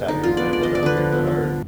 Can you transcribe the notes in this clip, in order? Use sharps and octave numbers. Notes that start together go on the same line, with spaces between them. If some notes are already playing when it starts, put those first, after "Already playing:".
Already playing: G#3 B3
D3 D#4
D3 F4
B3 D5
G#3 D5
D3 D#5
D5
D3 B4
F3
B3
B3
F3